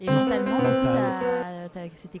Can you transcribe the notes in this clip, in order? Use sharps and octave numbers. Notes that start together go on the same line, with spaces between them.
C4
B3
C4
B3
C4
B3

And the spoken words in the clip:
Et mentalement, du coup, c'était